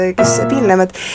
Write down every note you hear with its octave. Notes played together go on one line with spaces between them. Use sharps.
A#2 A#3 E5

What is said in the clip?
kes piinlevad,